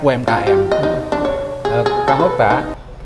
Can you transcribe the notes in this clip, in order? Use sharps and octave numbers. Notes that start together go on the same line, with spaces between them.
F4
G4
D#5
D#4
D4
C#5
G#4
G#4
A4
B4
D#4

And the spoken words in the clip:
UMKM? Uh, Kang Okta,